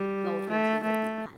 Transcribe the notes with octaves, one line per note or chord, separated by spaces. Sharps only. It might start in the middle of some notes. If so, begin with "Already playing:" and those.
Already playing: G3
A3
A3